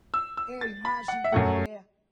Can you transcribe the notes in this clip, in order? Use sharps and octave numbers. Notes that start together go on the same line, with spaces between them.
E6
E6
A6
B5
F#5
E5
F#2 F#3 A3 F#5